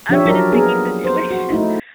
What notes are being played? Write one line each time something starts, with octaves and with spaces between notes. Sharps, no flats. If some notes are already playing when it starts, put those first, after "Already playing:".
F3 C#4 D4 G4 C#5 E5
F#3 A#4 D5
A#3 B3 G#4 A#4
C5
F#4
A3 D#4 E4